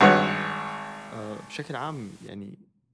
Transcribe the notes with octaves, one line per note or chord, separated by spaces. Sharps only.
G#1 G2 F#4 B4 C#5